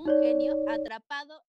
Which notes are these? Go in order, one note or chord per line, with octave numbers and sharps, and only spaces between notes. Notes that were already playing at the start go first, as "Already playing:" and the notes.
D#4 C#5 D5